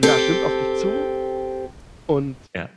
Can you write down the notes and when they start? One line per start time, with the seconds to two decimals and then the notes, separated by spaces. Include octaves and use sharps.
0.03 C4 G4 A4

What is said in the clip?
Ja. schwimmt auf dich zu und Ja.